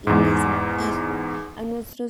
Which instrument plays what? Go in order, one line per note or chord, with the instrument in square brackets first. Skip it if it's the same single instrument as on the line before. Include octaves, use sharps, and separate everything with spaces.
[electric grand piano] E2 G#2